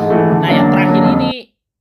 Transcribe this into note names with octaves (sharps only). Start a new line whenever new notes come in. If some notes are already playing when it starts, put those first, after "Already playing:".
Already playing: G#2 E3 A3
E3 A3
D3
F#3 A#3 D4
D3
F#3 A#3 D4
F2